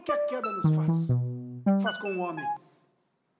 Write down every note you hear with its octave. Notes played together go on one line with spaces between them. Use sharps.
D5
E6
D#3
E3
B2
G3
F#6
E7
G#5